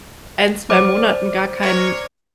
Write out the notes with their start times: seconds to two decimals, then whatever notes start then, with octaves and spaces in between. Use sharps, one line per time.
0.70 F#3 C5 D5
1.62 G#3 A#4 C#5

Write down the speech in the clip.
ein, zwei Monaten gar keinen